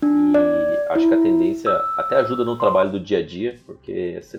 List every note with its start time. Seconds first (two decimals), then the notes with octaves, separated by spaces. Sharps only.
0.02 D4
0.34 D5
0.95 E4
1.67 E6
2.60 C6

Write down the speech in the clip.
E acho que a tendência até ajuda no trabalho do dia a dia, porque você